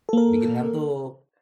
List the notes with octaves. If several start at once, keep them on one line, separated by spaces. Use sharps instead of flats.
A#3 A4 A#4